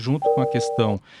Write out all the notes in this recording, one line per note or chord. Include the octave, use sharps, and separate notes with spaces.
A#4 D5 G5